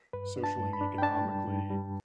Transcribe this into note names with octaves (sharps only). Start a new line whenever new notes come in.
G2 B4
D4
A5
G2
B5
D4
G5
D4 A5
G3
G2
G3